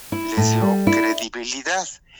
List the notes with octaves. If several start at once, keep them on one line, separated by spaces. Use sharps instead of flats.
E4
A2
G3
E4